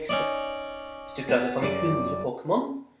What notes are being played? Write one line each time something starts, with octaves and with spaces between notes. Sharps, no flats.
C#4 D#4 D5
B3
F#2 G3 D5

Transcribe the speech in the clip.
XP. Hvis du klarer å fange 100 Pokémon